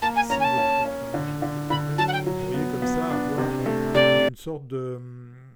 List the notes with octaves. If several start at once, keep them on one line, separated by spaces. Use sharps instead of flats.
A#3 A5
G#5
C#4 A#5
G#5
A5
C#4
C#4
D3
D3
D3 B5
F#3 A5
F#5
G5
F#3
B3
B3
D4
C3
A3
C3 D5